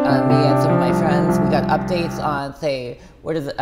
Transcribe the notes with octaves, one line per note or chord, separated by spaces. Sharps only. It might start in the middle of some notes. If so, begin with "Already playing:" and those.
Already playing: C4 D4
C3
C3
D4
F3
C2
F3
C2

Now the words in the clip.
Uh, me and some of my friends, we got updates on say what are the